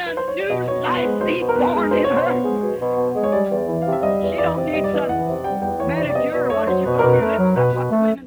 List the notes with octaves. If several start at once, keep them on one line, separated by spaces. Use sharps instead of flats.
B4
C5
C#5
D5
B2 D#5
B2 C#5
B3
B4
G#3 C5
B2 C5
B2
A#4
B3 B4
G#3
B2 C5
B2 C#5
C5
B3
G#3
B2
B2
B3
G#3
C#5
G3 D5
E2
E3
C3 F5
E5
G3 D#5
E2
E3 D5
C3
G3 D#5
D5
E2 D#5
E3 F#5
C3
G3 G5
E2 G5
E3 C#5
C3 D5
D5
B2 D#5
B2 D5
A3 C#5
F#3 C5
B2 B4
B2 A#4
B4
A3
F#3
B2 B4
B2
A3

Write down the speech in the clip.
a new life be born in her. She don't need some manicure or what did you put on your lips? That what the women